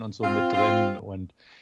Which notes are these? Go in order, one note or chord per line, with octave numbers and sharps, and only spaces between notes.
C4 F4
C4 F4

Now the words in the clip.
und so mit drin und